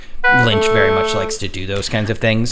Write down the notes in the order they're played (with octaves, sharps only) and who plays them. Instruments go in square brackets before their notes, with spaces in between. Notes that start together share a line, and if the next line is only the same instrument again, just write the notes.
[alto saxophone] B4 [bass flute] F#5
[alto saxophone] A3 [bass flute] A4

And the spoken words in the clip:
Lynch very much likes to do those kinds of things.